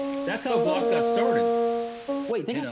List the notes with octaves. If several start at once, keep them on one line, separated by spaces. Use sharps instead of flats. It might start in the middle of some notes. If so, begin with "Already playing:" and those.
Already playing: C#4
A#3
D#4
C#4
A#3
C#4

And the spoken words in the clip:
that's how Glock got started. Wait, they You got know.